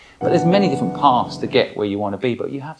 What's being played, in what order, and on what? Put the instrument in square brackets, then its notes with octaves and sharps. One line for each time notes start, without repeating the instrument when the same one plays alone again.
[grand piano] F#1 F#2 E3 B3 D4 F#5